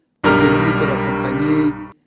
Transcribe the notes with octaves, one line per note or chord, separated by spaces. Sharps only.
B1 G2 G3 A#4 A#5 F6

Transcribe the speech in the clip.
Posteriormente lo acompañé